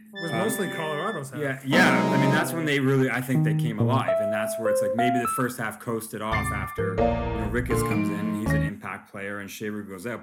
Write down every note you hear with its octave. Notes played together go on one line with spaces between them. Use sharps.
G3 A6
C3 F#3 G#3 B3 D#4
D#3
A#2
E5
C5
F5
E6
D2 G#2 C3 D6 A6 C7
G#2 F3 A#4
D1 A#1 E2 A#3 C#5 D5 F5
A#2 D3
G#2 F3 A3 D7
D#2 D#3 A3 C#4 A#6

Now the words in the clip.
was um, mostly Colorado's half. yeah, yeah. I mean, that's when they really, I think, they came alive, and that's where it's like maybe the first half coasted off after you know Ricketts comes in, he's an impact player, and Shaver goes out.